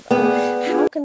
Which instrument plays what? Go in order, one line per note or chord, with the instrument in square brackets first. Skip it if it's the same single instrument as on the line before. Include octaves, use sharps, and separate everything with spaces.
[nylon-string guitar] B3 [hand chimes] G#4 B4 D5 G5
[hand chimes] D4 F4 G#4